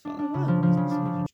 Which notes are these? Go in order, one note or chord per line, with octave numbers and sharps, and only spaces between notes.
D4
D4
C#3
F3
F3
C#3
D4
C#3